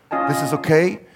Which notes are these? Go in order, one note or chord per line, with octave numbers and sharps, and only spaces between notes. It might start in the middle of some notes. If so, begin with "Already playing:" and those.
C#4 F4 D#5 G#5 A5